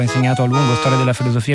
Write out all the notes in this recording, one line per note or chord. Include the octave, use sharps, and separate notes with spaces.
E3 G#4
F#5
D#3 A#4 D#6
D4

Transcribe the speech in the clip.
ha insegnato a lungo storia della filosofia